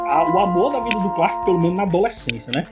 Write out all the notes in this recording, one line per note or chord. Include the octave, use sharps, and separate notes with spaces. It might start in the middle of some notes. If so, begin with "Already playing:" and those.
Already playing: F4
B5
A#5